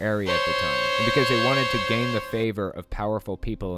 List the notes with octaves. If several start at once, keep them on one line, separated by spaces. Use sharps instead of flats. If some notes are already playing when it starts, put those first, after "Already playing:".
C5 C#5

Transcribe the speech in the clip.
area at the time, and because they wanted to gain the favor of powerful people